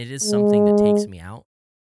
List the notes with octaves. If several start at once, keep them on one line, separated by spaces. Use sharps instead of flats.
G#3